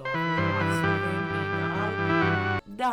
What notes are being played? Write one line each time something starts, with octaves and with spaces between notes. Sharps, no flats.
C5
E3 B4
G2 C5
E3 B4
G2 G4
E3
G2
E3
G2
E3
E4
G2 F#4